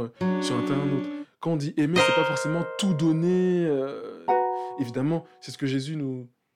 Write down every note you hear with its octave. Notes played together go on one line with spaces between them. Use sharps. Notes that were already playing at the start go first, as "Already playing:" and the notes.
F#3 C#4 D4
A#4 C5 D#5
F#4 B4 F#5 A#5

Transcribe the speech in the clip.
euh, sur un terrain autre. Quand on dit aimer, c'est pas forcément tout donner. Euh, évidemment, c'est ce que Jésus nous,